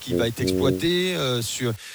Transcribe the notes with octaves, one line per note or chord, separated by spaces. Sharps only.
F2
F#2